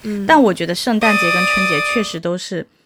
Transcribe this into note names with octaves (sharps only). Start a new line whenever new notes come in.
D5 D#6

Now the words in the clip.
嗯、但我觉得圣诞节跟春节确实都是。